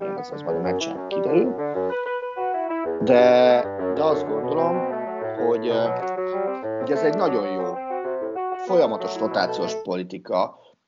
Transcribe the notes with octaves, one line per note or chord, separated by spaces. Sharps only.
G3
B3
D3
E2
F#2
E3
F#2
G3
D3
F#2
D3
F#2
B4
B4
B4
F#4
E4
E4
E2
E2
G2
D3
A3
G2
F#2
F#2
D3
F#2
B2
C4
B2
A3
F#3
A2
A2
A2
B2
F#3
F#3
F#3
G3
C4
A2
C4
A3
D4
F#3
F#3
C4
C4
F#4
C3
A2
F#4
F#4
B3
A3
F#3
E4
B2
A4
A3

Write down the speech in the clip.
ilyen, ez, ez majd a meccsen kiderül. De, de azt gondolom, hogy, hogy ez egy nagyon jó folyamatos rotációs politika,